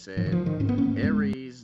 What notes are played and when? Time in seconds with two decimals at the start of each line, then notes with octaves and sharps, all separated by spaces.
0.17 G#2 F3
0.26 D#3
0.32 F3
0.46 D#3
0.60 G#2 C#4
0.69 B3
0.78 A#3 C#4
1.03 F#2 G#3 B3